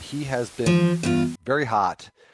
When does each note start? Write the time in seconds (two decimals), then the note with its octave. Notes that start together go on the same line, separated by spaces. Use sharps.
0.66 F3
1.03 E2 G2 F4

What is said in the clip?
He has been very hot.